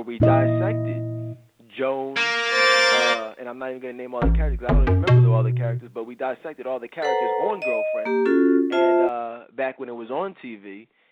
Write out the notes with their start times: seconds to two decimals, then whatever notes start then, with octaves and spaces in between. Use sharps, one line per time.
0.20 A#2 E4 D#5
2.17 A#3
2.50 C5 D6 A6
4.22 A1
4.69 G1
4.87 F#2
5.07 B2
7.02 A4 B4 C5 F#5 A#5
7.62 D#5
8.05 A#3 G4
8.25 C#4 F4 F#4 A4
8.72 F4 C5 E5 A5